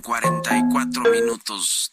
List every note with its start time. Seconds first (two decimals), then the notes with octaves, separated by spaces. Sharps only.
0.24 E3
0.51 B3
1.05 A#4